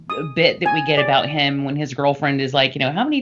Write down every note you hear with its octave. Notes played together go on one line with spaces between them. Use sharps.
D#6
G#5
D5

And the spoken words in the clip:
bit that we get about him when his girlfriend is like you know how many